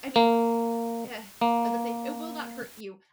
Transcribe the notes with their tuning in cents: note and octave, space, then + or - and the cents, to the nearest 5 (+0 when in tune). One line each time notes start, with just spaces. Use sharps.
A#3 -15
A#3 +5